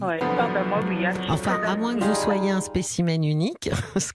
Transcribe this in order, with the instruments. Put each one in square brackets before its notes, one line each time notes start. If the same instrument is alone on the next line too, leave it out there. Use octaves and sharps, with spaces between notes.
[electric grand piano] C2 D3 F3 [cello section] F#3 [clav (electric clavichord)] B3 [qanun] F4
[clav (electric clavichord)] D#5
[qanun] G3 D#4 G#4 [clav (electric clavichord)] F4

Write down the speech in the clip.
Ouais. Ah ben moi oui. Hein. Enfin, à moins que vous soyez un spécimen unique,